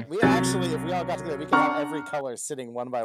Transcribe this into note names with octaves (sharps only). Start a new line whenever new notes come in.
C2 F#3 F#6 A6
D4 F#5 A#5 C#6 F6